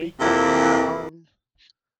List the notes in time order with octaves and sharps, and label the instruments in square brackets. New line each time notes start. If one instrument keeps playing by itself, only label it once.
[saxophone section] F2 C3 E3 A#3 E4